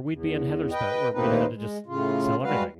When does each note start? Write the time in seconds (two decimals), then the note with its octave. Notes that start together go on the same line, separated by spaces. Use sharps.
0.09 E2
0.71 B4 D#5 G5
1.13 D#2 A2 A#3 C4 D#4 B4
1.55 G#3
1.86 A2 C#3 F4
2.42 G3 G#3 F#4 B4 F5